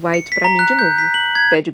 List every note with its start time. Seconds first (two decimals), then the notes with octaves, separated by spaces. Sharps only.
0.14 C#7
0.32 B6
0.44 A#5
0.59 F#6
0.79 G6
0.98 B6
1.14 F#7
1.35 G#6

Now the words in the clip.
White para mim de novo, pede